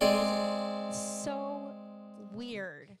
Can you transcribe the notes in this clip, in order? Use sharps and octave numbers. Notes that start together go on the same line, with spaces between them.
G#3 C4 G#4 D5